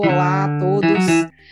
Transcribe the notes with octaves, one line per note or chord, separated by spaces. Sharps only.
E3
D3
E3
F#3
E3